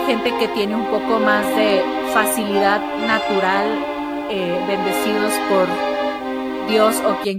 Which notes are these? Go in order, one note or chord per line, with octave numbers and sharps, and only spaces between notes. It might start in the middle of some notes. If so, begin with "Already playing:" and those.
Already playing: C4 F4 G#4
A#4
C4 D#4 G4
C5
D#5
D4 F4 G#4 G5
F5
C4 D#4 G#4
F5
D#5
D5
C4 D#4 G4
F5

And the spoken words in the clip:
gente que tiene un poco más de facilidad natural, eh, bendecidos por Dios o quien